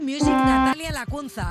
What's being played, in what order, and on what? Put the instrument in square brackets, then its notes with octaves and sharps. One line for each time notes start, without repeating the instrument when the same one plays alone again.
[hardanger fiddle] C4 [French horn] D4